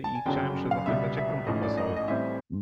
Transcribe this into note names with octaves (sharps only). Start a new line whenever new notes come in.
A5
G#5
G1 F#2 C#3 F#3 G5
F5
C#2 B2 G3 B3 E5
E5
A1 G#2 F3 A3 C#4 D#5
D5
D#5
D#5
A1 A2 E3 G3 C4 E5